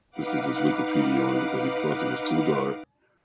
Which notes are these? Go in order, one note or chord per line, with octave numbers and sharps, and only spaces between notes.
D#4 B4 F5 F#5 D6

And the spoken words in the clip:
This was his Wikipedia on it because he felt it was too dark.